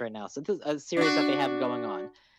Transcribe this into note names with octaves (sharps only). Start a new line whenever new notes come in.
D4 F#4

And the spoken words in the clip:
right now. So this is a series that they have going on,